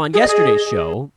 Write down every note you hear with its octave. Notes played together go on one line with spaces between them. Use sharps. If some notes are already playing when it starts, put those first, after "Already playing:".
G#4
D#5
G#4